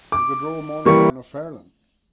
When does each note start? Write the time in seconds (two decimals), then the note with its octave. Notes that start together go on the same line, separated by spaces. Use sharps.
0.12 D6
0.85 E3 G3 A#3 C#6